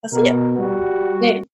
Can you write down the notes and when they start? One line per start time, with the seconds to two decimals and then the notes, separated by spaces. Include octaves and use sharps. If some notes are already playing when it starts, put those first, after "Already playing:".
0.13 B2 A#4
0.58 G3 F#4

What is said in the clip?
passiert. Nee.